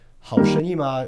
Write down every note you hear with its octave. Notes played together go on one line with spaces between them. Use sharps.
D#3 G3 A#3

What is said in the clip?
好生意吗？